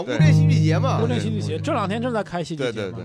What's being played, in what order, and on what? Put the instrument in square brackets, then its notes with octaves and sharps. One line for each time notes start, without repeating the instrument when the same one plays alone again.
[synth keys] G#2 D#3